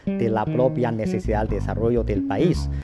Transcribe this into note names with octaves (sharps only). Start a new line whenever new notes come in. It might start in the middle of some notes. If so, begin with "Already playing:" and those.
G3
D#3
F#3
A#1
G1
A#1
C#4
D#3
C#2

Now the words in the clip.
de la propia necesidad de desarrollo del país.